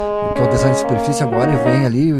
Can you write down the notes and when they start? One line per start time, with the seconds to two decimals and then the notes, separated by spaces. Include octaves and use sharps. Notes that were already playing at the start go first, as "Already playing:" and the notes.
Already playing: G#3
0.36 G#3 C#4
0.59 C#4
0.84 A#3
1.31 A#3 F#4
1.43 D#4
1.55 C#4
1.66 D#4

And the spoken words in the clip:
que é o design de superfície agora, e vem ali